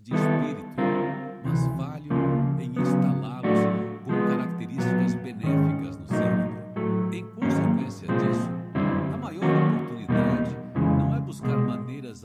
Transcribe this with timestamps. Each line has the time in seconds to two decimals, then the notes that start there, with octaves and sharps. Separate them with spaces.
0.11 D#3 G3 B3 E4 A4
0.78 D3 G3 C4 F4 A#4
1.44 D2 C3 E3
2.10 D2 C#3 F3 A#3
2.76 C#3 F#3 B3
3.43 A2 F#3 A3 D4 F#4
4.09 F3 G#3 B3
4.77 B1 A#2 F#3 B3
5.43 G#2 D#3 G#3 C#4
6.09 B1 A2 F#3 A#3 D#4
6.76 A2 F#3 A3
7.42 G#2 D#3 F#3 A#3 C#4
8.08 C2 A#2 F3 G#3 C4
8.75 F#2 D3 G3 C4 E4
9.42 D#3 F#3 A#3 C#4 F#4
10.08 E2 B2 G3 A#3 D#4
10.75 F2 C#3 E3 G#3
11.41 C2 B2 G#3